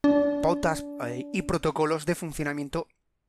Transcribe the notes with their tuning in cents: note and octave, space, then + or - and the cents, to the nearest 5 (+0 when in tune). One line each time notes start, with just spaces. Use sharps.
D4 -30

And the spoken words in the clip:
pautas eh, y protocolos de funcionamiento